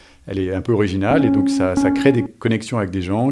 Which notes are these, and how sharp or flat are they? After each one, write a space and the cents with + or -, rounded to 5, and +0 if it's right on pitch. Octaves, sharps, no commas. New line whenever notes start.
C#4 -10
C#4 +5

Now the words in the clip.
elle est un peu originale et donc ça, ça crée des connexions avec des gens